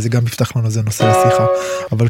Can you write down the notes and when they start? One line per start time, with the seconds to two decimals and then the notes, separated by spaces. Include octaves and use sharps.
1.00 F#4 C#5 D#5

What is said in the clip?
זה גם יפתח לנו איזה נושא לשיחה. אבל